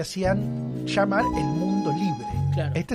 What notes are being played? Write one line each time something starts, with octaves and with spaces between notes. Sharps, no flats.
D#2 C3
B1
C2 B5
G#3 G#5
F#2 C#3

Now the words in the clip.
hacían llamar el mundo libre. Claro. Este